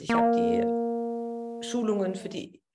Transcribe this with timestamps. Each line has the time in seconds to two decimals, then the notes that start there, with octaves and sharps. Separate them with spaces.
0.09 A#3
2.20 A3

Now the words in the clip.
Ich habe die Schulungen für die